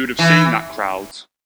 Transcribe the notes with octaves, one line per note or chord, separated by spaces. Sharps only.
E3